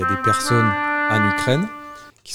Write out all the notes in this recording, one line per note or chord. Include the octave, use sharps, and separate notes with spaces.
C4
C4
D4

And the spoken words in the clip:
a des personnes en Ukraine qui